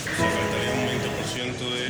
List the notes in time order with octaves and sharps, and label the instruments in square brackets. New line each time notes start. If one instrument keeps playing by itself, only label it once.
[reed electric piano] F2 A2 [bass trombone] G#3 [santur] E4 A#5 [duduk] B4
[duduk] C#3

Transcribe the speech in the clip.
O sea, faltaría un 20% de...